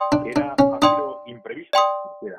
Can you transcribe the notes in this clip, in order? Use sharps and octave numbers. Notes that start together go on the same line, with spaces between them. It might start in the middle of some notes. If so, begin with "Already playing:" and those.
Already playing: D5 G5 C6 D#6
D4
D4
C#4
D4 D5 G5 C6 D#6
D5 G5 C6 D#6